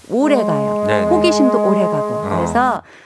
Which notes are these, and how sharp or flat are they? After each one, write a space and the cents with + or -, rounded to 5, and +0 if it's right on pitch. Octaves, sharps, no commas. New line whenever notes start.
G#3 +15